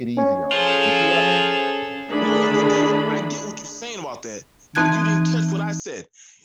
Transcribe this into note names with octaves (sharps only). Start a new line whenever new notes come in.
C#4 C#5
G#4 A4 C5 F5
D#3 A3 D4 E4 G#4 B5
E3 C4 D#4 A5 F#6 G#6